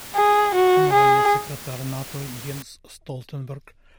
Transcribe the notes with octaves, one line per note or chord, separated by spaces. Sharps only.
G#4
F#4
G#4